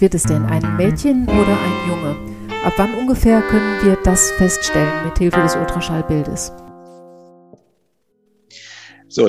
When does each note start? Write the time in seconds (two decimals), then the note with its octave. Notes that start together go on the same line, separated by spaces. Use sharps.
0.24 A2
0.63 G#2
0.84 D#3
1.28 G2 G3 G#3 E4 C5
2.49 A4
3.29 D4 G4 B4
4.04 D#5
4.65 D#4 F#4
5.33 F3 C4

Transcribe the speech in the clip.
wird es denn, ein Mädchen oder ein Junge? Ab wann ungefähr können wir das feststellen mit Hilfe des Ultraschallbildes? So,